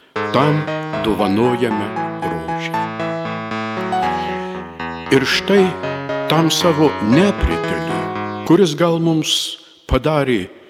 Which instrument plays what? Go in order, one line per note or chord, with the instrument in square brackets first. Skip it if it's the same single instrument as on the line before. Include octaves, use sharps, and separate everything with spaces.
[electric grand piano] G#2 A4
D#3 B4
D#3 D#5
G#2 E5
F#3 F#5
F#3 G#5
A2 A5
E3 G#5
E3 G#5
E3 G#5
A2 A5
E3 E5
A2
A2
F#3
F#5
E2 G#5
F#3
E2
E2
E2
F#3
F#2 F#5
C#3 D#5
C#3 D#5
D#3
F#2
F#2
A2 C#5
E3
G#4
E3
G#2 F#4
G#2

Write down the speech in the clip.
tam dovanojame rožę. Ir štai tam savo nepriteliui, kuris gal mums padarė